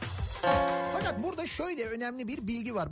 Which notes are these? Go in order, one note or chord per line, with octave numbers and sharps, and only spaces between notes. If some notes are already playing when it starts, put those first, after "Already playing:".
F3 C#4